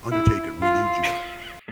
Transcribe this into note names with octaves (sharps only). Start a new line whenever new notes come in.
E4
F4